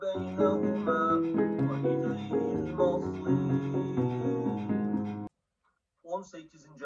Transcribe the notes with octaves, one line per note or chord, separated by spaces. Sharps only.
F#2
D#3 G#3 D#4 G#4
G#3
B3 E4 B4
E3
G#3 D#4 G#4
C#3
E3 B3 F#4 B4
G#2
E3 A#3 C#4 G#4
D#2
D#3 F#3 C#4 G#4
F#2
C#3 F#3 C#4
C#3
F#3 C#4
B2
A#3 C#4
G#2
D#3 G#3
G#2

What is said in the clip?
بينهما وإليه المصير 18.